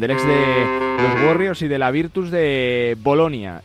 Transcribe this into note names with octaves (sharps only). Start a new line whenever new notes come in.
C3
C3
B2
A2